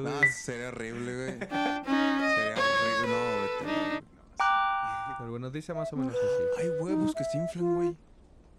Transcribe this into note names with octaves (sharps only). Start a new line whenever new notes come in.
B6
D4 G5
C#4 D#4
D#5
C#5
A4 B4
D4 D#4
G5 A#5 D6 F#6
E5
C4
B4
B4
D#4
E5
F4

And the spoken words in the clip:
No, sería horrible, güey. Sería horrible. No, vete a la verga. No, sí. Pero bueno, dice más o menos así. Hay huevos que se inflan, güey.